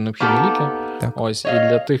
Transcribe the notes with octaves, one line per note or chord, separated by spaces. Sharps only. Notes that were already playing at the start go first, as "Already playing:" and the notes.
A#3 B3 D#4 G4 A4
C#5 D#5 F5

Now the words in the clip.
необхідні ліки. Так. Ось і для тих,